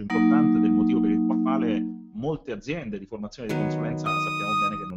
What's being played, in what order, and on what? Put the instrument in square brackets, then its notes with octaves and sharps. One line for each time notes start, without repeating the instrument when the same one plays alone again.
[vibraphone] F#3 A#3 D#4
[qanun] D#3 F#3 B3
[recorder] D#6